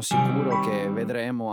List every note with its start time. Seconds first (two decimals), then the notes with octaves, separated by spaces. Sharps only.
0.11 C3 D#3 F#3 G3 C4 G#5
0.51 G5 B5 C#6